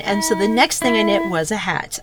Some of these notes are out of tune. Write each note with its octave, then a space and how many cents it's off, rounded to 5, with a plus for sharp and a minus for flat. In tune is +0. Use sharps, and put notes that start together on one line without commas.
E4 -45
E4 +15